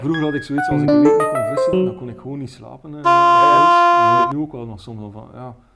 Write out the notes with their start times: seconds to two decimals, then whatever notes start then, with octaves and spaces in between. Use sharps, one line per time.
0.14 G#6
0.58 F#5
0.71 D3
0.88 D4
1.05 A4
1.20 D#5
1.35 E5
1.57 C5
1.73 F#3
3.05 F4